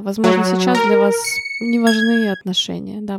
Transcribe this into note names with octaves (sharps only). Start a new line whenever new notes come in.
F#3
A#4
C#7
G#6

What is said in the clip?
Возможно, сейчас для вас не важны отношения, да.